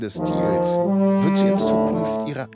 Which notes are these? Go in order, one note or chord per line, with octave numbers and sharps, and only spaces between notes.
D#2 D#3 F3
G3
D#2 A2 D3 A3
A2 A3